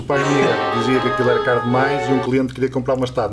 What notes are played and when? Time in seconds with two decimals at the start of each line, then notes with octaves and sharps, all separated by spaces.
0.11 F#4
0.22 C4 C#4 D#4 F#4 G4 A4
0.46 C4 D#4 G4
0.71 G#4
0.94 C4 D#4 G#4
1.21 A4
1.31 G#4
1.68 F#4 A4 C#5 F#5 A5
2.04 G4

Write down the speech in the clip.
O Pioneer dizia que aquilo era caro demais e um cliente queria comprar uma Stad.